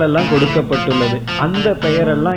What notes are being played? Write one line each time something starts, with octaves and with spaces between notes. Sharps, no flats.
C#3 A3
A#2
C#3
E3
F3
F3
G3
F3
D3
D3 A3
A3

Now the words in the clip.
எல்லாம் கொடுக்கப்பட்டுள்ளது. அந்த பெயரெல்லாம்